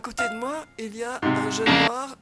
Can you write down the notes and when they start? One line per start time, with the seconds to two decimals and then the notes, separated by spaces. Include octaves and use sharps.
0.19 F5
1.22 G#2 C3
1.67 F2 C#3 A#3 D4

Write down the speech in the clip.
côté de moi, il y a un jeune noir